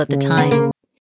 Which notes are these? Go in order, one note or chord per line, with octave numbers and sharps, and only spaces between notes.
C#3
B3
A#3